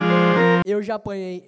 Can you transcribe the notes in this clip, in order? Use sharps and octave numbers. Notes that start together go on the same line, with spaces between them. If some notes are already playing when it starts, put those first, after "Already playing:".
Already playing: F3 G#3 D4
C5
F3 C4 A#4